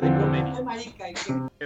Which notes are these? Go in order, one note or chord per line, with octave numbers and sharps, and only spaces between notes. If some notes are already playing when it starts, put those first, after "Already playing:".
Already playing: E2 D3 F3 C4
C3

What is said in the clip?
de comedia. Fue marica, ¿y qué?